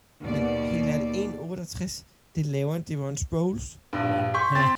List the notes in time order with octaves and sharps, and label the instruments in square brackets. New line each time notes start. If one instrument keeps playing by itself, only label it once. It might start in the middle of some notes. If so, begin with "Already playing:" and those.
[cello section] D#2 B2 A#3 D5
[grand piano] A#1 G2
C6 C#6 G6 B6
C4 C6 A6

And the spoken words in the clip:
men helt ærligt, 1,68, det laver en Devon Sproles. Ja.